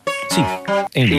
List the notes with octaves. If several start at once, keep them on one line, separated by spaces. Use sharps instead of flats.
C#5
F#2
G3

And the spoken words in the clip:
Sì, è sì.